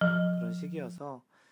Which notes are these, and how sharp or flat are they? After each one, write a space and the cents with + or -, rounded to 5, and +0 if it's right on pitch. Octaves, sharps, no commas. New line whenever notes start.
F3 +25